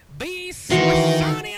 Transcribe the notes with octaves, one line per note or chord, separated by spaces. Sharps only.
D#3 E3 F#4 C6